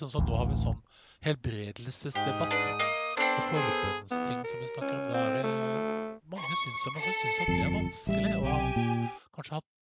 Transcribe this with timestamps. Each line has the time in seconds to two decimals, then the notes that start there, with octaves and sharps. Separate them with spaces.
0.18 D1 A1 D2
2.15 G#2 G4 D#6
2.51 D4 B4
2.79 A#3 D#5
3.17 B3 C4 D4 A4 C5 D5
3.56 G#4
4.11 B3
4.44 A#4
4.81 C#4
5.14 C4
5.43 A3
6.39 C#6
6.98 A4 C#7
7.48 G1 F2
8.07 A1 G3 E5
8.43 B1 C3 G4 G#5
8.76 A#2